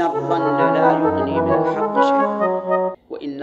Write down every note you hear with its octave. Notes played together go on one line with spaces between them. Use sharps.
C#3 A4
A4
C#4
A4
E3 B4
D#4 B4
F#2 A4
G#4
E3
B4
D#3 C#5
B4
G#3
A4
C#4 B4
G#3 C#5
F#3 D#5
F#3
D#5